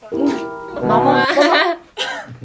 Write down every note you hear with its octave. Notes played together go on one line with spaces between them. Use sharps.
E4 G4 A#4
B2 D#3 D4 B4